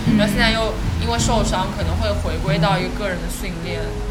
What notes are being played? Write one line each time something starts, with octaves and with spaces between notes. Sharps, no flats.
D#3 A#3 B3 C#4
A1 E2
D1 A2 C#3 A3
E2
D#3 E3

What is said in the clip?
然后现在又因为受伤可能会回归到一个个人的训练，